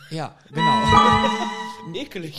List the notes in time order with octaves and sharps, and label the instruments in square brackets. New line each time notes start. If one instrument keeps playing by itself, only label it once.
[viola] A3 B5
[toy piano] A4 G#5 D6